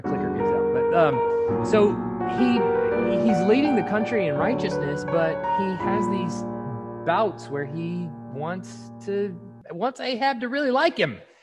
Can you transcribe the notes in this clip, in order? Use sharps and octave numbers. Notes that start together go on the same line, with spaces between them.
E2 D3 G3 F#4
A#4
A#4
A#4
B1 A#2 F#3
F#4
G4
A#4
B4
A#1 A#2 G3 D5
F#5
G5
D5
D2 D3 F#3 C#5
B4
C#5
A#5
A#1 A#2 G3 B5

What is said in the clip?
clicker gives out. But um, so he he's leading the country in righteousness, but he has these bouts where he wants to wants Ahab to really like him.